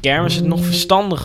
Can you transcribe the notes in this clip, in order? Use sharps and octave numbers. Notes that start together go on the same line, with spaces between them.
B2
C#3
F3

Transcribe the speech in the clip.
kermis het nog verstandig